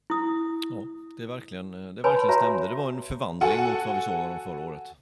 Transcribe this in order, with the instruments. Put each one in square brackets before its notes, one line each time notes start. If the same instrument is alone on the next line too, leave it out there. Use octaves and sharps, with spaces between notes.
[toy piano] E4 D#6
B4 C#5 G#5 A5 B5 C6
F#4 C#5 E5 A#5
[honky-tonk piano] F#4 A4 F#5 G#5